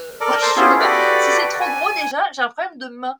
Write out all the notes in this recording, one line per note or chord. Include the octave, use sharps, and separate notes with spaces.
A4 A#4 D5
A4 C5
B3 C#4 E4 F4 G4 G#4
F#4 G4 A4 B4 D5
G#5